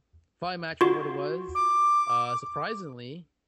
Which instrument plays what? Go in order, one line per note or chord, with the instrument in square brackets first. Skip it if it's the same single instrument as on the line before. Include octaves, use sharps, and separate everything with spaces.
[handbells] F4 F#4
[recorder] D6